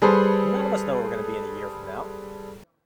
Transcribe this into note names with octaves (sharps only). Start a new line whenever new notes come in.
G3 G#4 A4 B4 C5